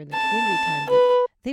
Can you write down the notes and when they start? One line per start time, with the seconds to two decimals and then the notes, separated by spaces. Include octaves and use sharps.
0.14 A5
0.90 B4